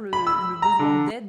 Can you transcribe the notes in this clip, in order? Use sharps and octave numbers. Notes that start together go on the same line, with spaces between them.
B5
E6
A#5
D3